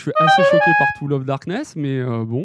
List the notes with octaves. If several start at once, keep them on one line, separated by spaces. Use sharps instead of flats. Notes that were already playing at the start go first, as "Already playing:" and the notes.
D#5
G5
C#5
D5
G#5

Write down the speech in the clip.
suis assez choqué par To Love Darkness, mais euh, bon.